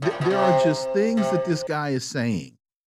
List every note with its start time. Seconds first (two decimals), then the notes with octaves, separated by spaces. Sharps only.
0.02 A2
0.11 A#2
0.21 B2
0.30 C3
1.17 C3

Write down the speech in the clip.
Th there are just things that this guy is saying